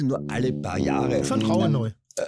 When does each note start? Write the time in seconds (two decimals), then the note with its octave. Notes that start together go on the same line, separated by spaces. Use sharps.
0.13 D2
0.73 C#2
1.30 A2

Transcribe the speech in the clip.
ja nur alle paar Jahre. Ich fand Raue neu.